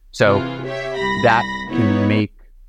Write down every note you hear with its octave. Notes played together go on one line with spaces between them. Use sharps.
C3 E3 F4 G#4
G4 C#5 E5
C2 B5 A#6
B3 D#4 E4 B4 C#5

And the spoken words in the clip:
So that can make